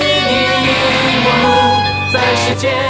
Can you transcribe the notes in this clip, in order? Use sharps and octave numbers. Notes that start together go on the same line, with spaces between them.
F#4
C#3 G3
D2 A2
A3 F4
G#5
A#2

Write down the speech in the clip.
引我路，在世间